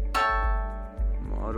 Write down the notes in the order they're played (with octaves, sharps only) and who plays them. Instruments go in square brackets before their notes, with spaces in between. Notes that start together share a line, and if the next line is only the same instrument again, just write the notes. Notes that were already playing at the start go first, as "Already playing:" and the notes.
[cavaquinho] C#5 E5 G5 A5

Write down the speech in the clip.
और